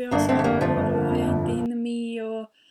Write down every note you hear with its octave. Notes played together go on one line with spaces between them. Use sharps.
G1 A#3 D4
D3 A3 C4
A3
F2 G3 A#3
G1 F3 A3
G1
D3
F2
G1
A#2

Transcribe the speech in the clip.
jag har svackor och jag inte hinner med och